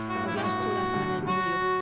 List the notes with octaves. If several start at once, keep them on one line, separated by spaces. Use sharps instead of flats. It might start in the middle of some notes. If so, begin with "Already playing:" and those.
Already playing: A2
F#4
G2
E4
A2 G4
F#4
B2
D3
G3
F#3 F#4
F#3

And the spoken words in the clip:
Aliás, toda a semana bio